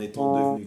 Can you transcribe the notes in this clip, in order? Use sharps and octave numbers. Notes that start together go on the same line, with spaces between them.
C#3